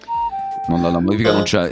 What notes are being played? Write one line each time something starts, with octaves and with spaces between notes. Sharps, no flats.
A#5
G5
E4
F3 G#3 A#4